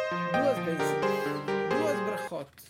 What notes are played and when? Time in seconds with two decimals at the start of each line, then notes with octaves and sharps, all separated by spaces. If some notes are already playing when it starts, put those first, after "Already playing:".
Already playing: C5 D#5
0.11 F3
0.34 A#2 D#5 G5
0.57 F3
0.79 D3 G4 A#4
1.02 G3 G#4 C5
1.26 D3
1.48 G3 G4 A#4
1.71 A#2 G#4 C5
1.94 G3